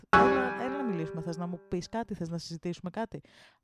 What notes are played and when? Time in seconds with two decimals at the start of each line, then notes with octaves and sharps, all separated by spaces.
0.13 G3 G#5 C#6 E6 F#6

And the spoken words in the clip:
Έλα, έλα να μιλήσουμε. Θες να μου πεις κάτι, θες να συζητήσουμε κάτι.